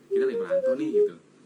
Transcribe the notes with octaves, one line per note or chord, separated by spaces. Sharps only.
G4
A#4
C#5
C5
D#4
G#4